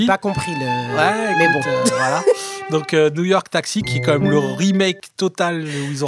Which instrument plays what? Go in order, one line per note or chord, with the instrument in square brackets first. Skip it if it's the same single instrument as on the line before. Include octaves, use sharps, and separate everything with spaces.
[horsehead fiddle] A5
G#4
G#5
C5
G4
[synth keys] B2 C7
G3 A6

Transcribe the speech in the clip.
J'ai pas compris le. Ouais, mais écoute, bon. euh, voilà. Donc euh, New York Taxi, qui est quand même le remake total où ils ont